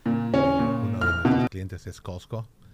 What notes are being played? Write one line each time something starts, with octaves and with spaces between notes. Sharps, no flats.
A#2
C#4
A#2
F6
B2